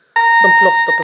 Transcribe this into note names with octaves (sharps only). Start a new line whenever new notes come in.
A#5